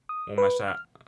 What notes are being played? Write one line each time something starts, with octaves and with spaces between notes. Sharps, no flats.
D#6
B4
F6